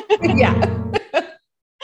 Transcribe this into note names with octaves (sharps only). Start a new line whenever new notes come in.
F#2 A#2 A3 A#3